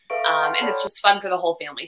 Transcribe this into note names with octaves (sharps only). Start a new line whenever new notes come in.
A4 B4 E5 F5 C#6 D7
C6
F#5 G5 A5 C6 C#6 F6
A4 C#5 D5 A5 B5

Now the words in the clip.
Um, and it's just fun for the whole family.